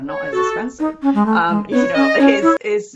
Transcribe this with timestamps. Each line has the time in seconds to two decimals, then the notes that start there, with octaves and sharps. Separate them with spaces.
0.09 C#5
0.33 F#4 A4
0.79 D#4
1.02 C#4
1.14 G#3
1.25 A3
1.48 G#3
1.72 B3 C#5
1.95 C#4 D#5
2.18 C#4 C#5
2.42 E4 C#5